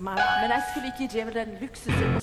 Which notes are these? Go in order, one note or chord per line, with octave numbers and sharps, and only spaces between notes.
F#5 G#5
F1 F2 B2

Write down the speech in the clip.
my life. Men jeg skulle ikke gi djevelen luksusen å